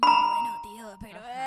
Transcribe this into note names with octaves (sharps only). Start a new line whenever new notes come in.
A#5 B5